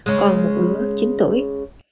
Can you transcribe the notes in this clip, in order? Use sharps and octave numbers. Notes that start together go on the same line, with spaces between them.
C#3 G#3